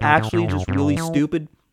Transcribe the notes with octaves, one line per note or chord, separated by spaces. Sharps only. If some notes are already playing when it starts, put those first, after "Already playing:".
A2
A2
A2
F#2
F#2
G2
E3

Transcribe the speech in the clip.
actually just really stupid?